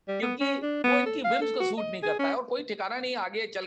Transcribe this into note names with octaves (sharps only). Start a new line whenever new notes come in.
G3
B3
C#4
D4
B3
A4
F5
A4
F#4
D#5
G#4
C#4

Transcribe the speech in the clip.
क्योंकि वो इनकी विम्स को सूट नहीं करता है और कोई ठिकाना नहीं आगे चल